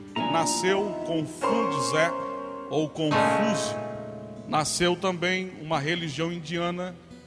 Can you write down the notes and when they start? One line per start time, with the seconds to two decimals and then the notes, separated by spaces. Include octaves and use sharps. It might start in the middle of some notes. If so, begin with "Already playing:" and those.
0.16 E3 F3 A#3 B3 D4 G#5 A#5
0.68 D#4 E5
1.41 C#4 A#4 C5 C6 C#6
3.11 A#2 C#3 G#3 A3 D#4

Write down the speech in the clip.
nasceu Confundizé ou Confúcio. Nasceu também uma religião indiana